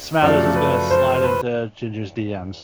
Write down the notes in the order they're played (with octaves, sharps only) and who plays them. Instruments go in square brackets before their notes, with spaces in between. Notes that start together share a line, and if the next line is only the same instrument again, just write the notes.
[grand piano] F#2 C#3 F3 A3 D5
B4
C5
C5
B4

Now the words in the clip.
Smath- Smathers is going to slide into Ginger's DMs.